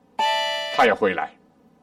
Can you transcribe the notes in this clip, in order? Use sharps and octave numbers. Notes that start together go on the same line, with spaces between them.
D5 E5 A5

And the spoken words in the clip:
他要回来，